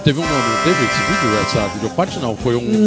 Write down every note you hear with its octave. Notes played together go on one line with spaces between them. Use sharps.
G3 C4 E5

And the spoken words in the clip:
Teve um nome, não teve esse vídeo? Essa videoparte não, foi um...